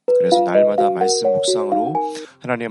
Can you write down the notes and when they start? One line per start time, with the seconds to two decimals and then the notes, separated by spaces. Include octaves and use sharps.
0.08 B4
0.32 F4 F5
0.55 B4 D#5
0.78 F#4 F5
1.01 A#4 F#5
1.24 C#5 F#5
1.48 F#4
1.72 D#4 F5
1.86 F#5
1.95 A#4 G#5